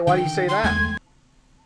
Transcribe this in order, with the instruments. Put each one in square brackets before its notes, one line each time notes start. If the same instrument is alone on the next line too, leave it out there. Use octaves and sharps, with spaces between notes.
[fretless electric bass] D3 D#3 [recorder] G5
[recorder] C6
[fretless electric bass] E2 G#3 A3 [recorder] G#6